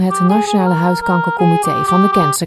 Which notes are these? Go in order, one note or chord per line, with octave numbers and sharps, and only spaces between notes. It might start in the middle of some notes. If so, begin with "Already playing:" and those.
G4
G#4
G#4
G#4
A#4
A#4
G#4
G4
G4
G4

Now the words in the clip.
het Nationale Huidkankercomité van de Cancer